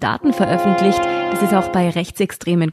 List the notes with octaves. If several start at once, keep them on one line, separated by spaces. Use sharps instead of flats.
G#2 C#3 C4 F4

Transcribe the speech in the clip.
Daten veröffentlicht, das ist auch bei rechtsextremen